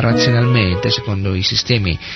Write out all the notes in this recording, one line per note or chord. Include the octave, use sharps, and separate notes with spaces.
B2 A#3 D#4 B4 D#5
A#4 C#5
G#4 B4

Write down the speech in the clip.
razionalmente, secondo i sistemi